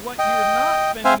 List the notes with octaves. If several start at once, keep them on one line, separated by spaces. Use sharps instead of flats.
D#5 G5
C4 C5 E5 F5 G#5